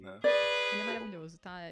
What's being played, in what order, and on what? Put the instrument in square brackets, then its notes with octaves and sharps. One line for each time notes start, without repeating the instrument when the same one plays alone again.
[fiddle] G#4 B4 [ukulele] D5